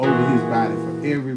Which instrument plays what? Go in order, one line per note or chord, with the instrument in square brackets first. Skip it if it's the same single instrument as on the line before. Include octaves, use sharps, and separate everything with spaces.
[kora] A#2 E3 F#4 G#4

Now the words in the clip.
over his body for every